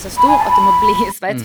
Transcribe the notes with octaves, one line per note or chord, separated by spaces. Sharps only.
B5
G#5
A5
B5